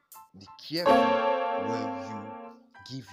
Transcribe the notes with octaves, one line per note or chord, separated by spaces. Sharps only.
A#3 C4 A4 C#5